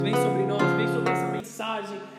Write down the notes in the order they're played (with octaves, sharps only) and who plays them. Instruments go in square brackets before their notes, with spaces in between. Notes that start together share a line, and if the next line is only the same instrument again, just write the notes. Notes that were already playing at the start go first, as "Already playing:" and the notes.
Already playing: [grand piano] C#3 F3
[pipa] B3
[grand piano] C#3 F3 [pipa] F4
[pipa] F#3